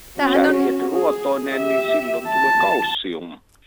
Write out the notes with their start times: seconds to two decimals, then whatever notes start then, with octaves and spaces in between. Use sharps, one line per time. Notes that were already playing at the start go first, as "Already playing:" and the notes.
0.19 C#4 F#4
0.93 G#4
1.51 G4 E5
2.28 A5